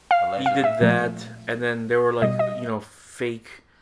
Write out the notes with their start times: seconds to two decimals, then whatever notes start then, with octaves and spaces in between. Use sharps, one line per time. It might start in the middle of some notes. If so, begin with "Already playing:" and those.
0.11 F5
0.46 F5
0.64 E5
0.81 A#2 F3 A3
2.22 B2 G3 D#5
2.39 D#5